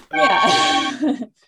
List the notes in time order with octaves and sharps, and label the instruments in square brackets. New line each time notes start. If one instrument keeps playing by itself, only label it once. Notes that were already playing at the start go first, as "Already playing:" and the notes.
[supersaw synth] G5 C#6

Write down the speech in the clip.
I yeah love